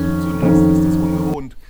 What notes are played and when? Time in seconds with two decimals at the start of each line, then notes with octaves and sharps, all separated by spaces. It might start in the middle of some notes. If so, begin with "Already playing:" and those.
Already playing: F2 D#3 C#4
0.42 F2 D#3 C#4